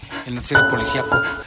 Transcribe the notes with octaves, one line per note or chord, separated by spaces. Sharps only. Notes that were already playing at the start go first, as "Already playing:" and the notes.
F#6
F6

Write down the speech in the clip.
el noticiero policiaco.